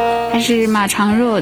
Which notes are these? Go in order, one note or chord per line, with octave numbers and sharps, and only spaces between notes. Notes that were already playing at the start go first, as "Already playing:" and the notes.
Already playing: A#3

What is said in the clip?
还是马肠肉。